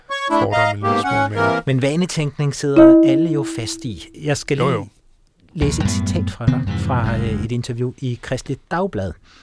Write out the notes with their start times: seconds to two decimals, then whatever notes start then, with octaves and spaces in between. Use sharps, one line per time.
0.10 C#5 C#6
0.30 A3 D4 E4
0.52 D#5 F5 A#5
0.83 G#2 B2 A#3 G4
1.04 C#4 F#5
1.35 C3 E3 A#3 A#4
2.77 E4 D#5
5.61 A#1 D#2
5.85 F#2 A2 G3 B3
6.47 C3 D#3 B3 C4
6.66 F2 G#2 C3 E3
7.03 F#1 D2 G#3